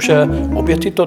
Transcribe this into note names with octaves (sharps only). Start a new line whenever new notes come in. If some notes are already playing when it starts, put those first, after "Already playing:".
B3
D3 C4
E4
D2
C#4
D2 D#4
D#4
F3 E4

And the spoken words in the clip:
že obě tyto